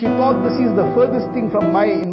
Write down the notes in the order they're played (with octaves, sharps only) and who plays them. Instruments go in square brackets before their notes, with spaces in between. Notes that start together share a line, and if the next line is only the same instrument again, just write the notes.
[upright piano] A2 B3
B1
E4
A2
E3 G4
B1
B1
G3 E4